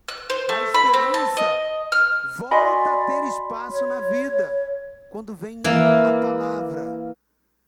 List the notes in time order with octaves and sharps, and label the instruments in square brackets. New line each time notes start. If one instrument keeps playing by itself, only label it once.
[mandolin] F#6
C5
A3
B5
C4
A5
D#5
F6
[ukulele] F#4 D#5 G#5 [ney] D5 [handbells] B5 C6
[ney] C#5
[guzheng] E3 A#3